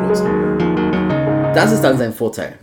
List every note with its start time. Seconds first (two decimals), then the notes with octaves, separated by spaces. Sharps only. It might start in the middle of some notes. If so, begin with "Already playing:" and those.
Already playing: C#2 F#3
0.10 G#3
0.25 D#2
0.42 D#2
0.60 D#2 F3
0.76 D#2 F#3
0.93 D#2 F#3
1.09 C#3 D#4
1.27 G#2
1.44 D#4
1.61 D#4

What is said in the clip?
nutzen. das ist dann sein Vorteil.